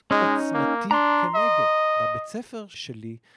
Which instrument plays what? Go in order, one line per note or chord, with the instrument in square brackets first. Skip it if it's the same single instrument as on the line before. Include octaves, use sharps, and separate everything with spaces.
[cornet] G#3 [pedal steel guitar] C#4 D#4
[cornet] A#3
[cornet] D4 [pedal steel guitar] A#5 C6
[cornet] D#5